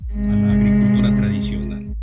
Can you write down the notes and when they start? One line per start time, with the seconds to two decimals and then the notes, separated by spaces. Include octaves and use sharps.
0.14 C3 G#3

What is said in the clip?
a la agricultura tradicional.